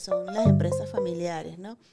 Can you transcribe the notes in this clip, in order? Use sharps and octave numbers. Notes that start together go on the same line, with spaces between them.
D5
F5
E5
G2 D3 G3 D5
C5
B4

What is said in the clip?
son las empresas familiares, ¿no?